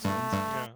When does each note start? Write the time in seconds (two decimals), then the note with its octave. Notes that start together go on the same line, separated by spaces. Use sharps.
0.05 G2 A3
0.33 G2